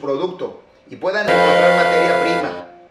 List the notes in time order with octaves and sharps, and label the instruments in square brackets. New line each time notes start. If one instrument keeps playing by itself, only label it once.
[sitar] F2 [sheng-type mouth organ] B4 F5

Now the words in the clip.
producto y puedan encontrar materia prima.